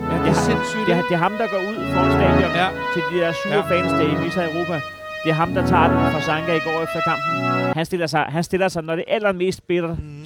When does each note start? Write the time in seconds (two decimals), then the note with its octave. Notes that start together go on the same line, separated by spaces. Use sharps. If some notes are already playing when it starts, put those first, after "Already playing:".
Already playing: E2 C#3 E3 G#3 B3 A4
0.36 B4
1.29 D#5
1.74 E2 C#3 F#3 A3 C#4 E5
2.20 D#5
2.67 B4
3.13 C#5
3.59 F#2 C#3 E3 E5
4.05 D#5
4.97 D#5
5.43 E2 B2 F#3 A3 C#4
5.90 C#5
6.36 D#5
6.82 E5
7.28 B2 F#3 C#4